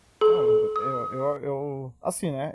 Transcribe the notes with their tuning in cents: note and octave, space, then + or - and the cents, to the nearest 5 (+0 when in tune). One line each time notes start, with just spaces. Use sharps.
A4 -35
D#6 +30